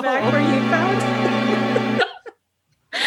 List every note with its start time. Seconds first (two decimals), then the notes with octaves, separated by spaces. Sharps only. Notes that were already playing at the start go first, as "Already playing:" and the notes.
0.20 B2 A3 C#4 G4 D5